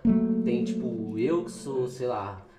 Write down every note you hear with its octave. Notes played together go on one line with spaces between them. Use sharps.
F#3 A3 A#3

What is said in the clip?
tem, tipo, eu que sou, sei lá,